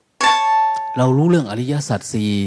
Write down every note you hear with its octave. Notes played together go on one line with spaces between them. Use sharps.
C#5 A5